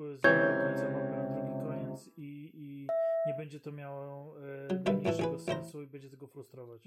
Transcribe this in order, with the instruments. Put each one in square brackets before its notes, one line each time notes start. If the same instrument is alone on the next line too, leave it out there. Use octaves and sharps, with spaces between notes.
[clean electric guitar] C#2 C3 [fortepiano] E3 [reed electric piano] C#5 G6 [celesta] G#6
[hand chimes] E5
[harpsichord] F#3
B1 D#3 G3 B4 E5
A1 A2 E3 A4
A1 G#4 B4
A1 E4 C5 A#5